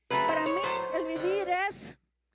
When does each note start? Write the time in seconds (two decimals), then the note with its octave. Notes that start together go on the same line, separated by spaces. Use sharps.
0.10 C#3 F#3 A3 B4
0.28 C5
0.46 C#5
0.63 A2 F#3 A3 C5
1.16 D3 G3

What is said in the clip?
para mí el vivir es